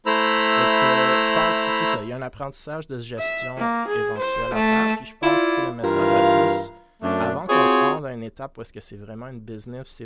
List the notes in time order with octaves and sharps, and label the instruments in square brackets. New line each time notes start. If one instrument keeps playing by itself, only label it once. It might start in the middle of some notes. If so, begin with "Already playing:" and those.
[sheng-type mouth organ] A3 E4 C5 A#5 B5 E6
[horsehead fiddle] E5
A#3
G#4
C5
A3
[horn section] E4 F4 D5
G2 E3 F4 A#4 F5 A#5
F#2 A3 D4
C4 F4 F#4 G#4 C5 C#5